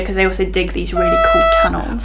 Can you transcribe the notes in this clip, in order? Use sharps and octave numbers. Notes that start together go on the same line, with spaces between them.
E5